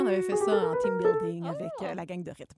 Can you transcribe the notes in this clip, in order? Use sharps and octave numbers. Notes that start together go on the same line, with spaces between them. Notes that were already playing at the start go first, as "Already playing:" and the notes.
Already playing: F#4
G#4
G4
A4
A#4
B4
A#4
A4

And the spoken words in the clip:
On avait fait ça en team building avec euh, la gang de rythme.